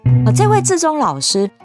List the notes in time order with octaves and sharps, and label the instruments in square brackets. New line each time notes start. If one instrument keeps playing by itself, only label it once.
[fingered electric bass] B2